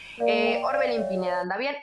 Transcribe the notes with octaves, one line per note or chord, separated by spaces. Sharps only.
A#3 D5 F5
E5 G5
E5
D5 F5
C#5 E5
C#5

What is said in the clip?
Eh, Orbelín Pineda anda bien.